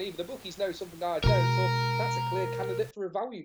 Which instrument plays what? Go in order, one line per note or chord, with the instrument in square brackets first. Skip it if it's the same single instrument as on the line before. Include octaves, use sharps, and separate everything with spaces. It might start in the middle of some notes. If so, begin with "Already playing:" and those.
[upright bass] B2 G#3 [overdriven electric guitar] A#4 A#5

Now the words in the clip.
Either the bookies know something I don't, or that's a clear candidate for a value